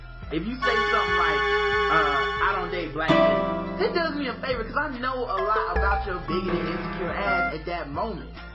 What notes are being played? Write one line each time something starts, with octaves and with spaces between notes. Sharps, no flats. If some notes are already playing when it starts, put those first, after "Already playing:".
G#4 C#6 F#6 A6
F2 G3 E4 G4 D5
E5 C6 G#6
A4 B5 D6
B1 A4 G5 G#6
G5
F#3 G3 D#4 C#6 E6
G#2 E3 F3
C4 F5